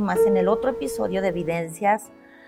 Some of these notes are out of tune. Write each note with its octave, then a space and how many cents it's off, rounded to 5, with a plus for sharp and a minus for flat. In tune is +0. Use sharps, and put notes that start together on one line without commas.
A#4 -40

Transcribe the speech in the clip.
más en el otro episodio de evidencias